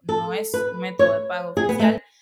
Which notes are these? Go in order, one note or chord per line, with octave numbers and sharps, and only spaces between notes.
A4
B4
C#5
G#4
B3
A3